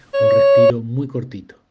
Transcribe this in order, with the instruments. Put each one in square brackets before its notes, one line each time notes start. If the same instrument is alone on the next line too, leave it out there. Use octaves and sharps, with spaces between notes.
[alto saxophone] C#5